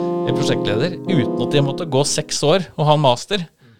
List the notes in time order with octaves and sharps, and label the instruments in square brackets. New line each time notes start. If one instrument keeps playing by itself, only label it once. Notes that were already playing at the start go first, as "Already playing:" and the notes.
Already playing: [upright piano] D3 G3 C4 [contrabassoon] F3
[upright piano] C3 D#3 G#3
[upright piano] D#3 G#3 B3 E4 [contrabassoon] F3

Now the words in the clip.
prosjektleder uten at de måtte gå seks år og ha en master.